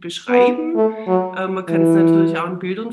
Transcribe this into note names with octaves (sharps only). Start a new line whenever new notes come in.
B3
A3
F#3
E3